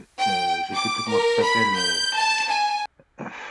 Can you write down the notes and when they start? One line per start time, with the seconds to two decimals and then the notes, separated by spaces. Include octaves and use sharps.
0.18 G5
0.74 D6
1.09 A#4
1.42 B5
1.76 G6
2.16 A5
2.49 G#5